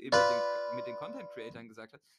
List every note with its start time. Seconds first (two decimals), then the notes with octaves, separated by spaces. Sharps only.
0.12 F4 B4 D5 B5